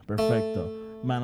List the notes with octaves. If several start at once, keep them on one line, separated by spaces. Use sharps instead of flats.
A3